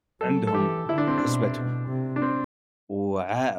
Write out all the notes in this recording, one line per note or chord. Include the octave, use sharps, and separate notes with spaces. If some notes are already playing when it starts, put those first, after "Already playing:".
F#3 A4
A4
E3 G4
D3 E4
D4
C4
B2 D4
B2
C3
D4
C4